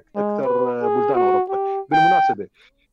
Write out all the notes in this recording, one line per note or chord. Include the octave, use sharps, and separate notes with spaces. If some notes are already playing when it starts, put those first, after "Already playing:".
G#3
B4
G#4
F#4
G4
G5